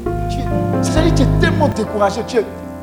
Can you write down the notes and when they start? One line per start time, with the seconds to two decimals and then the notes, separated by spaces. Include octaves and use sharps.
0.06 G#1 F4
0.51 G#2 F3 D4
0.73 C4
0.96 G#1 C4
1.41 G#2 F3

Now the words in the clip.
tu, c'est-à-dire que tu es tellement découragé, tu es,